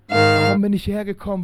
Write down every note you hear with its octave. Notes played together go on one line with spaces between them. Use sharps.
G#2 D#3 F5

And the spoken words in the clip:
Warum bin ich hergekommen?